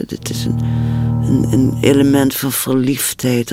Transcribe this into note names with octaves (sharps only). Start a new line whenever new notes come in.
D#2 A#2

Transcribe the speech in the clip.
Dit is een, een, een element van verliefdheid.